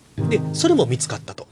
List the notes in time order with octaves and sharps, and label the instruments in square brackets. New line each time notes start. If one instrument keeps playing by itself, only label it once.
[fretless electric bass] G#2 C3 D#3